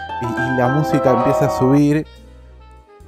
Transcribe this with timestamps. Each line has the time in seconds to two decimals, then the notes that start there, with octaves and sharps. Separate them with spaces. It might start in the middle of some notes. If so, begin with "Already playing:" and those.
Already playing: G5
0.09 A5
0.23 E4
0.37 G5
0.64 C4 G5
0.92 E5
1.06 F#3
1.20 D#5
1.47 F#3